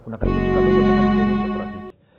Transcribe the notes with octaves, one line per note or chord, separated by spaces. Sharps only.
F#1 G#3 F#4